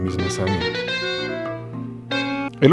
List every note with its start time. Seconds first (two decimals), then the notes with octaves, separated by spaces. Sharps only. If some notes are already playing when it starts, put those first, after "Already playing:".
Already playing: F#4
0.20 G4
0.47 A4
0.61 A#4
0.75 B4
0.88 C5
1.02 F#4
1.29 E4
2.11 C#4 C5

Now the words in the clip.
misma hazaña. El